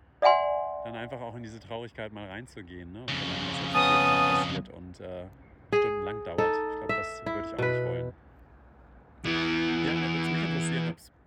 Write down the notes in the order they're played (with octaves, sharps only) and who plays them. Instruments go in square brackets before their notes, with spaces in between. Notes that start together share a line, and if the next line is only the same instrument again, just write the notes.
[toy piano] D5 E5 F#5 G#5 C6
[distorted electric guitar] F2 C#3
[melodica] B3 C#4 A5 [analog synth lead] D#6
[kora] G#4
D#4 A4
E5
E4
B2 B4
[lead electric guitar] E2 E3